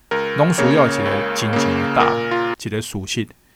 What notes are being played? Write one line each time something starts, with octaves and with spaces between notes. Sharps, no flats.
C#2 A#4
C#3 A#3 C#5
C#2
C#3 A#3
A#2 A#4
F4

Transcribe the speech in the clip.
拢需要一个真正诶答案，一个事实。